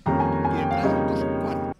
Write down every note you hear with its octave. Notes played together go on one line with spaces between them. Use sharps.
F2 D#3 G3 A#3 C#4 A#5
G#5
A#5
G#5
G5
F5
F2 C#3 G3 A#3 D#4 C#5
C#5